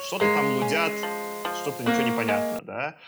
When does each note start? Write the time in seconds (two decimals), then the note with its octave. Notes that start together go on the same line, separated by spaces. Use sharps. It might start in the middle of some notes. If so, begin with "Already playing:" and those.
Already playing: C#5
0.20 G#3 A#3
0.62 C#4
1.03 F3
1.45 F3
1.86 A#3 F#4
2.28 G#3